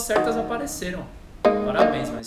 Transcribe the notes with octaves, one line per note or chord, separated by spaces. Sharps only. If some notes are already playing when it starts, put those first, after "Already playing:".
D#3 F#3
G#3 A#3 D#4
D3 A#3 D#4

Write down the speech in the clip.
certas apareceram. Parabéns, mas